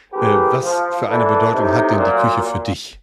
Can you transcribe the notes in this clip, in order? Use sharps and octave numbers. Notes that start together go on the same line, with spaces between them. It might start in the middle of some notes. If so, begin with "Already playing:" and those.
A1 G4 G#4 A#4 B4
F3
A#1 E3 D4 A4
A2 C3 D#4
A#2 F#3
A#2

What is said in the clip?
Äh, was für eine Bedeutung hat denn die Küche für dich?